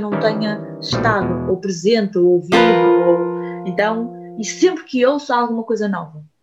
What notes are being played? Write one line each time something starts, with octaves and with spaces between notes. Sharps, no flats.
D#3 E3 G3 C#4 E4 A#4
A#1 B2 D#3 F3 G3 A3
E2 B2 G#3
F3 F4 G#4 A#4 B4